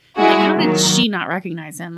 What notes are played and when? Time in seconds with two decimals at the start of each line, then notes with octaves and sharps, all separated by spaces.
0.18 G3 G#3 E4 F#4 G#4
0.56 D#3 F#3 A#3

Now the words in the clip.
Like, how did she not recognize him?